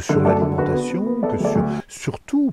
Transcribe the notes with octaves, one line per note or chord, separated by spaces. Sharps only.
D3
D2 A4 D5
D3
D3 F#4 B4
B3
B3
B3
B3 A4 D5
D2 A4 D5
D2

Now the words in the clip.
sur l'alimentation, que sur surtout